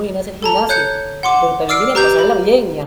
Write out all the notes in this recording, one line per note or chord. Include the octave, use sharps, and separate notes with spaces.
A4 A5 A#5
C#5 F#6 G6 C#7
F#5 C6 D6
D5 D6 E6 F6 C7 D7
G4 B4 A#5 D6 G6
B5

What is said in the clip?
viene a hacer gimnasia, pero también viene a pasarla bien y a